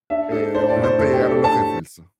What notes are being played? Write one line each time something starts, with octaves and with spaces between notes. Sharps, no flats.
D4 E5
D4 A4
D4 C5
D5
A2
C5
A2 A4
G4
D4
A4
D4 A5